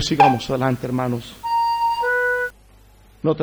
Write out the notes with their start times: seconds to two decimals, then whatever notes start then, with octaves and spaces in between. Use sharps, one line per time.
0.20 G5
1.43 A#5
2.02 B4